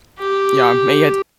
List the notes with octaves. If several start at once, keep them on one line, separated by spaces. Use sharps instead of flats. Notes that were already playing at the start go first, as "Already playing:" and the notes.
G4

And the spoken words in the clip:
ja meie